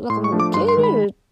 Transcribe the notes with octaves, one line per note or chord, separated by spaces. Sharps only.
A2 C6
C#6
F3 A3 D4
D6
G2 C6
C6
D#3 G#3
B5